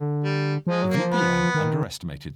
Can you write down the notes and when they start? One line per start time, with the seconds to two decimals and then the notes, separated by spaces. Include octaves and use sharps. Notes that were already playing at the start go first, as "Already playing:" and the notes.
Already playing: D3
0.24 G3
0.67 F3 G#3
0.82 F#3
0.89 A#3
0.97 F3
1.11 B3
1.55 D#3